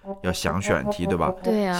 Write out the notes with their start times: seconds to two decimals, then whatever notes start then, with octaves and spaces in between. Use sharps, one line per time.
0.06 G3
0.25 F#3
0.45 G3
0.65 G#3
0.85 G#3
1.04 G3
1.24 F#3
1.44 F#3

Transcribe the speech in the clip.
要想选题，对吧？对呀。